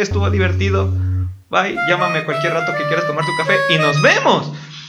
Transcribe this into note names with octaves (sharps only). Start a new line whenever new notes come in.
F#2
F5
D#5
E5
F5
D5
B5
C#5
D#5
D#6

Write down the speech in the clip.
Estuvo divertido. Bye, llámame cualquier rato que quieras tomar tu café y nos vemos.